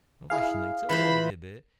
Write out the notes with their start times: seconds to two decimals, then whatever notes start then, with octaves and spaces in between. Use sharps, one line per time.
0.30 E4 G#4 F5
0.89 E3 F4 C5 B5